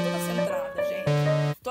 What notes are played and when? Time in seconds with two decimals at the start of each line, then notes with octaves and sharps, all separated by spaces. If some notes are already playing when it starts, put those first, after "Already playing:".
Already playing: F3 D5
0.38 D5
0.50 C#5
0.78 D5
1.06 D3 D5
1.26 D#5